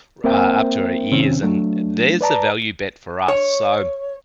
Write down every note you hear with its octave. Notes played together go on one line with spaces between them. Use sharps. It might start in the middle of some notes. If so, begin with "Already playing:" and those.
A#3 C4 A#4 C5 E5 G5
C3 D#3 C4 C#4
F#3 A3 D4
B4 D5 A5 A#5
C#5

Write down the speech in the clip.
uh, up to her ears. And there's the value bet for us. So